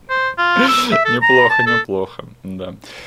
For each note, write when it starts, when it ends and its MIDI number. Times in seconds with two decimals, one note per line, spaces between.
0.10 0.29 72
0.38 0.67 65
0.68 0.82 88
0.92 1.05 76
1.05 1.15 69
1.22 1.48 82
1.50 1.65 81
1.67 1.80 69